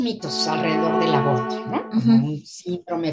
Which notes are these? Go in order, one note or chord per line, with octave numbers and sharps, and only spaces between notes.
A3 F#4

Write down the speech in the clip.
mitos alrededor del aborto, ¿no? Como un síndrome